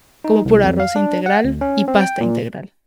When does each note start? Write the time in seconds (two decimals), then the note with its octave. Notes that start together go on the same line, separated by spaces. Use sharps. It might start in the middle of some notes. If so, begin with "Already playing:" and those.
0.24 D#4
0.45 C2
0.63 F2
0.80 F5
0.96 D4
1.26 F#5
1.44 D2
1.61 C#4
1.88 C4
2.01 G5
2.21 A#2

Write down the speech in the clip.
como puro arroz integral y pasta integral.